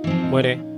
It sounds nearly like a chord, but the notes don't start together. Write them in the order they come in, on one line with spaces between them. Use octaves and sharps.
E3 C4 F3